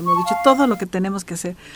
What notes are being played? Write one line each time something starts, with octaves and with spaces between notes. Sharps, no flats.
C#6
A5
F5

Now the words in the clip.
hemos dicho, todo lo que tenemos que hacer.